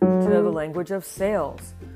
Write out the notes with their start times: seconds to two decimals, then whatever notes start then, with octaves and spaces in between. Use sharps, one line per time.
0.02 F#3
0.25 G#3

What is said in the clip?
to know the language of sales,